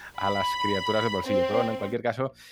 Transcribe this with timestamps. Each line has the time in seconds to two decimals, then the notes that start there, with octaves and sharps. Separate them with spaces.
0.20 B5
1.25 C4